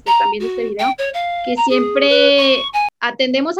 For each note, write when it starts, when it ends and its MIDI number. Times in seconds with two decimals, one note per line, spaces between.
0.07 0.31 82
0.40 0.67 66
0.79 0.91 79
0.98 1.09 73
1.13 1.52 77
1.57 1.66 82
1.70 2.06 68
2.09 2.28 71
2.37 2.68 85
2.73 2.87 80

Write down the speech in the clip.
que están viendo este video, que siempre atendemos